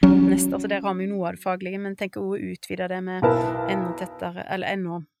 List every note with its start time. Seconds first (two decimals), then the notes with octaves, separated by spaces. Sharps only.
0.03 F#3 C#4
3.22 B1 E4 A#4 B4 A5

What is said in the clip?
neste år. Så der har vi jo noe av det faglige, men tenker å utvide det med enda tettere, eller enda